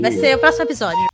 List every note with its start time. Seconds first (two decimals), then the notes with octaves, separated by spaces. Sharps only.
0.16 A#4
0.93 A#5